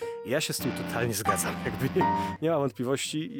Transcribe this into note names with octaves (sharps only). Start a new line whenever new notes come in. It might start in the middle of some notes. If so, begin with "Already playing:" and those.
A#4
F2 D4
F2 G3 G5 D6
G2 A#5